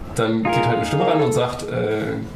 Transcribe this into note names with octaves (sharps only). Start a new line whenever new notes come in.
D#4 F4 G#4 A#4
D#4 G#4 F5
A#3
A4